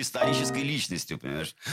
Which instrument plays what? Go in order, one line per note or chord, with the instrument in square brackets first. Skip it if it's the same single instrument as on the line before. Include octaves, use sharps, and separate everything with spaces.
[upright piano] C2 C3 G3 A#3 D#5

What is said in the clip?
исторической личностью, понимаешь.